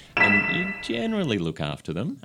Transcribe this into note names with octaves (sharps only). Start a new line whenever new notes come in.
B6 E7